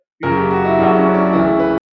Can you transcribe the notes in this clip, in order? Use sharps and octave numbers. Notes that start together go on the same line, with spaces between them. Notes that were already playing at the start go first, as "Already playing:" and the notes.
F#1 F#2 C#3 A#4
G4
F#4
E4
F#1 F#2 C#3 D4
C#4
D4
D2 C#3 E3 E4
B4